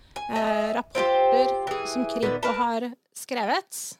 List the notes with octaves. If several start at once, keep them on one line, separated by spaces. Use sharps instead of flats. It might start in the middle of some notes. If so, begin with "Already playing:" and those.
G#5
D#5 E5 G#5
C4 F4 G4 C5
E3 G#4
A#2 D3 D#3 B3
A#4 B4 A5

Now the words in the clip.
uh, rapporter som Kripo har skrevet